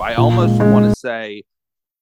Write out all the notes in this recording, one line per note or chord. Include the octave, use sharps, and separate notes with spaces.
A#2
G#3
G#3